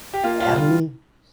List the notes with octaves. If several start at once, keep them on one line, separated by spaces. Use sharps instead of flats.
G4
A#3 F4
F4
G3
F4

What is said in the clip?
Bernie.